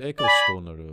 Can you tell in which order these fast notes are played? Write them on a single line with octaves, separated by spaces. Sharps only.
D5 G#5 B5